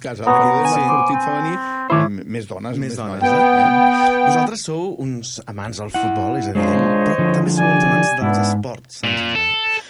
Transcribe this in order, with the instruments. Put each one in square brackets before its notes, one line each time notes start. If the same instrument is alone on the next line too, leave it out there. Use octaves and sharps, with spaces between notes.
[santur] B3 C#5 [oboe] A#5
[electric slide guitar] G#5
[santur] C5 [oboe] D6
[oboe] C4
[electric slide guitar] D#3 C5 [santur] E4 D6 [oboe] C#5
[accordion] B3 G5
[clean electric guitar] E4 F#5
[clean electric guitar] G#3 D4 F4 [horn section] C5 C#5 D#5
[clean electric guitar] D3 F3
[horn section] G3 D5 G#5
[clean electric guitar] G#2 [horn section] B3 D4 E4
[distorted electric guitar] A#2
A4